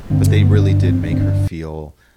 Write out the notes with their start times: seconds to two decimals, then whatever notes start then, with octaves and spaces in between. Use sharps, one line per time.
0.10 G2 D3 C4
0.27 A3
0.43 B3
0.59 D4
0.71 D4
0.83 C4
1.03 D4
1.07 G2 D3 C4
1.20 D4